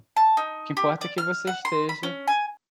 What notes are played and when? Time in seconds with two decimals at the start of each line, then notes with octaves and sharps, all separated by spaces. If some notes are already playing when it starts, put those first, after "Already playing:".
0.17 A5
0.37 D#4
0.77 G4
1.01 D5
1.18 F6
1.47 F#5
1.65 C6
1.89 B5
2.03 C#4
2.27 G#5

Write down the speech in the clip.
O que importa é que você esteja